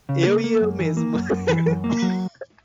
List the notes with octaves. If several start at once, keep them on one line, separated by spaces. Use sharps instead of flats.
C#3
A#3
A#3
F#2
E3
A#3
F#2
F#2
E3
F#2
A#3
F#3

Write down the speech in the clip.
Eu e eu mesmo.